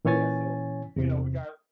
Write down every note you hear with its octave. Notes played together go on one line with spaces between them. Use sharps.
A#2 E3 C#4 C#5 G#5 A6
E2 C3